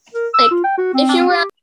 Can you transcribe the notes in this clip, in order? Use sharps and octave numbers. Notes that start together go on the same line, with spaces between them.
A#4
E6
F4
G5
F#4
C4
G4